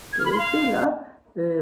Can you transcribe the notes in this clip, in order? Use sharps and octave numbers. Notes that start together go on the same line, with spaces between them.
G#6
F6
B5
C6
F5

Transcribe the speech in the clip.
Dolayısıyla